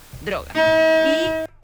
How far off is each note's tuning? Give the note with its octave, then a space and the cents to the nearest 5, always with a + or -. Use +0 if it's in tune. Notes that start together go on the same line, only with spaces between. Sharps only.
D#4 +45